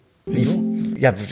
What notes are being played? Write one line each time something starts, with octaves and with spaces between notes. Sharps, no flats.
F3 A3 C4 G4